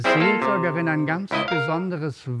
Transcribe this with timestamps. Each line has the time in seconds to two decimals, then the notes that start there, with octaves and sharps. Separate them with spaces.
0.04 G3 C4 E4 G#4 C5 E5
0.20 A#3 F4 A4
0.42 C3
1.31 C#2 E4 D#5
1.48 A#4 F5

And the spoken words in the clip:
Seelsorgerin ein ganz besonderes